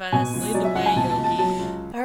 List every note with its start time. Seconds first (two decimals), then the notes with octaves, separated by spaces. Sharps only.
0.12 B2 G#5
0.34 C#2
0.54 F#3 D5
0.65 E5
0.75 C#2 F#5
0.86 G#5
0.96 B2 A5
1.10 A5
1.17 C#2
1.24 A5
1.38 F#3 A5
1.59 C#2